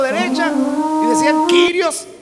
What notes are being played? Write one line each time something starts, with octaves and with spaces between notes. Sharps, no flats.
G#3
A#3
C4
D#4
D4
C4
D4
D#4
F4